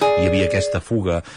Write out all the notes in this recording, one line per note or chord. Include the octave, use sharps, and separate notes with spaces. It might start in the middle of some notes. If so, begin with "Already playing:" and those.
G#4 D5